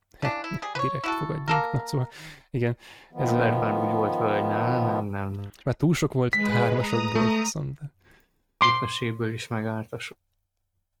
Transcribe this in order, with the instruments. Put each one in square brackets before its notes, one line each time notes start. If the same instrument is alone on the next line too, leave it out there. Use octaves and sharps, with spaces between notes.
[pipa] C#3 E3 D4
E4
G3 G#4
B4 C#5
E4 F#4 A4
A#3 A4 A#4
[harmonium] D#3 F3 B3
[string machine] G#3 B4 [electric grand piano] B6
[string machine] A#5 D#6
[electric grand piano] A3
[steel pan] C6 D6